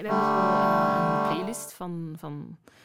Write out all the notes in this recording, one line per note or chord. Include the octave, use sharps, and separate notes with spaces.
D3 G3 A3